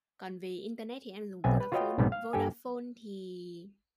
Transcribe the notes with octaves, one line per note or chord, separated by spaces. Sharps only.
B1 B3 C4 E5 G#5
B4
F4 F#4 B4 C#5 D#5 G5
B1 G#2 C3 G3 B3
F5
G2 G4 A4 G#5